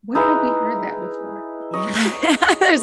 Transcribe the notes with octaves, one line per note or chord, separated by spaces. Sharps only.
D#4 E4 G#4 B4
C#5 D#5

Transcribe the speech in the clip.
Where have we heard that before? Yeah. There's